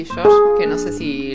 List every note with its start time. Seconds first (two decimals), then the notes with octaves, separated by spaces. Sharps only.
0.25 G#4